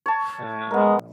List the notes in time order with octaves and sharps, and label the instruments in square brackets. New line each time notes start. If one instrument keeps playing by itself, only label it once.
[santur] C#5 A5
[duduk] G#3 [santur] B3 A#4